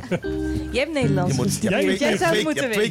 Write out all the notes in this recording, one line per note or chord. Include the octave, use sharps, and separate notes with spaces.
C2 D#4 G4 G6
G2 D3 G3 C#4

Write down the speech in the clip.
Je hebt Nederlands Je moet- Jij twee- zou het moeten weten.